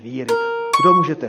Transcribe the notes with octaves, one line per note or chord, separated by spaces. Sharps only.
A#4
C#6